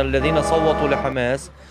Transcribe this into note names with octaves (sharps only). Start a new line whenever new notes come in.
A#2 E3 G#3 D5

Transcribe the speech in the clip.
الذين صوتوا لحماس